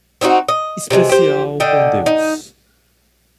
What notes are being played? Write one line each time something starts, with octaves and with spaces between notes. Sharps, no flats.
C4 D#4 E4 F#4
D#5
C3 E3 G3 G#3
G4 C5
D3 D#5 G5
D#4